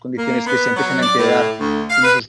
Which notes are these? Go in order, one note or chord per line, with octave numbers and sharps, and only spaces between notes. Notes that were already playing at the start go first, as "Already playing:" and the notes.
A#3
B3
F#3
D5
A2
D2
F5
B4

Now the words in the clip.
condiciones que se empiezan a empeorar en esos